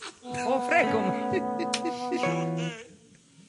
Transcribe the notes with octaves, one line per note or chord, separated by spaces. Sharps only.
B3
A3 C#4
E3 F4 C#5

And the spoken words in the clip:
Oh, fresco. y opté